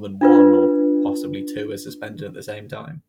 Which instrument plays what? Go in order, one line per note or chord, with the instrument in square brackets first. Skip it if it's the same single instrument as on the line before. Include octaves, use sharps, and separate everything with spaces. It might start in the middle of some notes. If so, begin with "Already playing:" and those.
[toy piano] D4 F4 B4